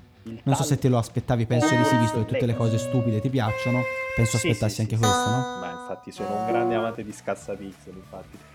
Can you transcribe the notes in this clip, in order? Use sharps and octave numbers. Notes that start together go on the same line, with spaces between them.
D#4
B2 C#5 D5
C5
B3
F#3
F4
A#3